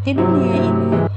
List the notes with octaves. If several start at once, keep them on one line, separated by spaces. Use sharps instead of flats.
C3 F#3 C4 E4
C3 F#3 C4 E4
E3 G#3 E4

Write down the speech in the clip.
di dunia ini